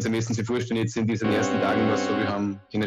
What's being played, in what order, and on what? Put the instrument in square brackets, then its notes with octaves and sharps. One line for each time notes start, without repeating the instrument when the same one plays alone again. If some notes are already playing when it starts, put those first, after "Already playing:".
[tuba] G2 [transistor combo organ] C4 C#4 F#4